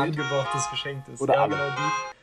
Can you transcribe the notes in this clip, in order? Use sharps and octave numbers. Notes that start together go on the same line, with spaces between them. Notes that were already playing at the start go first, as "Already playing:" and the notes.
F#4 A#4
F4 G#4
F#4 A#4
G#4 C5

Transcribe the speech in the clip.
angebrachtes Geschenk ist. Oder ja, alle. genau die.